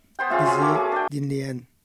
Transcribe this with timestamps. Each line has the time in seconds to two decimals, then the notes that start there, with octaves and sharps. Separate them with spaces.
0.19 B3 C5 G5
0.30 G#3 C#4 F4 E5
0.46 C4 F#4 G#4
0.61 A3 A#3 C#5 D6
0.74 G#4
0.92 D4 G5